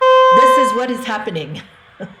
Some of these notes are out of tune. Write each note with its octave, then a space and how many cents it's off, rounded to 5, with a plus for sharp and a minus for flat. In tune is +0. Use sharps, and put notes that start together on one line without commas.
C5 -15